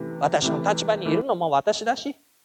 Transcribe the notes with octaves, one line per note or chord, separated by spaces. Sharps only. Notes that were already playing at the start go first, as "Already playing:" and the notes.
Already playing: C3 E3 A3
C3 E3 A3
E3 A3